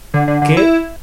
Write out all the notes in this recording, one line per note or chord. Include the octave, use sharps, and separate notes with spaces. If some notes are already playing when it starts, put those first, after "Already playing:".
D3
D3
D3
E4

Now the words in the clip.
¿qué